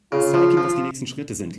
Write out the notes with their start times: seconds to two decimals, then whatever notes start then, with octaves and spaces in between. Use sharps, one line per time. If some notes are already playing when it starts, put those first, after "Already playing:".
0.12 C#3 F4
0.34 F3
0.57 F3